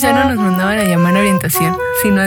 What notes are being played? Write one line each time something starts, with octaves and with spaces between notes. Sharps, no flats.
C#4
F#4
D#5
C5
F#4
B4